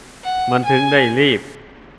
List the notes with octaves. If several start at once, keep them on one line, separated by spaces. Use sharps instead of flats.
F#5
G#5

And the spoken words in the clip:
มันถึงได้รีบ